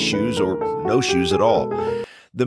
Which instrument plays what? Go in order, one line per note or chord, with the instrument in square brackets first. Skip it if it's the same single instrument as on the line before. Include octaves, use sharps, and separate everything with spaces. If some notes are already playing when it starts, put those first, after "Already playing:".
Already playing: [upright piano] D2 C#3 E3 A3
B4
A#4
A4
F#4
G4
G#4
A#4
B2 G#3 B3 A4
G#4
A4
A#4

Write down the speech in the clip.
shoes or no shoes at all. The